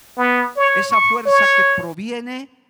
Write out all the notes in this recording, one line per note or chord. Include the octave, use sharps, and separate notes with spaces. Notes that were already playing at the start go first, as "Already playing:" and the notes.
B3
C#5
C#6
C#5